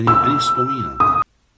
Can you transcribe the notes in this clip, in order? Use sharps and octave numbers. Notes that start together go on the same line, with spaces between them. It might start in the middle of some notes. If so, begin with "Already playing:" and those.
E6
D#6